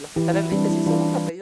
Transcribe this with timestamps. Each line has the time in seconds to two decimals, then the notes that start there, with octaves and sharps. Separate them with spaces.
0.16 E3 E4 G4
0.34 E4
0.52 G3 C4 D4
0.69 E4
0.86 E3 D4 F4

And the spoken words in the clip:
los que están en la lista decir, yo nunca pedí